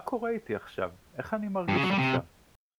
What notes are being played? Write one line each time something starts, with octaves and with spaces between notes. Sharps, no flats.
G2
C#3
F#3
G3
C3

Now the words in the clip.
קורה איתי עכשיו? איך אני מרגיש עכשיו?